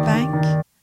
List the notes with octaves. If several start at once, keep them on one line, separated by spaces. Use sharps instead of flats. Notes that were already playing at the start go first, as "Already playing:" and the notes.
Already playing: D#2 D#3 D5
D#3
D#3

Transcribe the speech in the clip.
bank